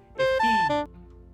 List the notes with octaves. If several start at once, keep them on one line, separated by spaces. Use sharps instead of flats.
C5
A5
D4